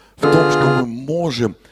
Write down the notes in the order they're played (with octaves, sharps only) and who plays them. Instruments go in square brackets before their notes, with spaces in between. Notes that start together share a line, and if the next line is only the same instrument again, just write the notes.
[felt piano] D3 B3 [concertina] F4 G#4 F6 [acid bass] A4
[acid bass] C#3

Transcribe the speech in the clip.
В том, что мы можем